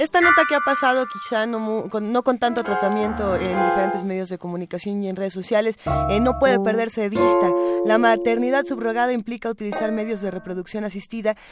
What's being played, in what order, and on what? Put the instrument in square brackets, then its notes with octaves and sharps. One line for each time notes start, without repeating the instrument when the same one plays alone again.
[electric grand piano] D6 F6 F#6 A6 B6 C7
[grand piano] E4
G#4 C5 F#5 F6 G6
D#2 G#2
F#2 A#2
F4 G#4 B4 C5 F5 G5
[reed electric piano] C#2 D#3 E5 F5 C#6 E6
G3
[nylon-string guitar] F4 A4 C#5
[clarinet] A3 [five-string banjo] D#4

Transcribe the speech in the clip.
Esta nota que ha pasado quizá no, con, no con tanto tratamiento en diferentes medios de comunicación y en redes sociales, eh, no puede perderse de vista. La maternidad subrogada implica utilizar medios de reproducción asistida